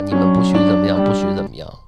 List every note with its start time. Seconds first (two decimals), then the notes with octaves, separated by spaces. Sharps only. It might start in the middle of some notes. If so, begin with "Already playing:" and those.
Already playing: D4
0.12 F#3 C#4
0.55 D4
0.96 G3